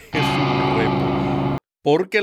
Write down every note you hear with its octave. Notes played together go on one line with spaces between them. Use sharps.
C#2 B2